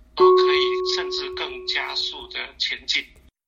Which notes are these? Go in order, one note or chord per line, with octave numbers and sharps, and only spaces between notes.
F#4 C#6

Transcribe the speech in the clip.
都可以甚至更加速的前进。